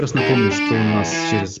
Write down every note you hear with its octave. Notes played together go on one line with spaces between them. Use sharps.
D#4 G4
G3
D4
E2
E3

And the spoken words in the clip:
раз напомню, что у нас через